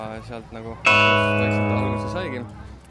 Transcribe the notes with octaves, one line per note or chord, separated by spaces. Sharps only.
G#2 B4 C#5 E5